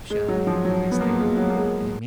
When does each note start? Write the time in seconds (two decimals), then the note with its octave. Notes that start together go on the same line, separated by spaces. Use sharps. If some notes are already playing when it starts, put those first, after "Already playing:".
0.10 G#3
0.28 F#3
0.47 F3
0.65 F#3
0.91 B3
1.01 A#3
1.20 G#3
1.37 F#3
1.50 A#3
1.55 G#3